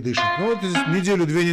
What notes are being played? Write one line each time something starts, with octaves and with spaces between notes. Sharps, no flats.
F4
C#4